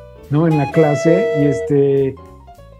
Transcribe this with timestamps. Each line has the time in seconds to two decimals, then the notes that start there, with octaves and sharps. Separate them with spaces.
0.51 G#5
0.73 E5
1.07 A#4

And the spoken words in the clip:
¿no? En la clase y este...